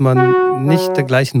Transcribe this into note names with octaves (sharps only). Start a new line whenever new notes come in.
F#4
F#3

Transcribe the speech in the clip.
man nicht der gleichen